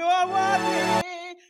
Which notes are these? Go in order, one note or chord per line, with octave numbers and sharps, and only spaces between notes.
A2 F#3 A5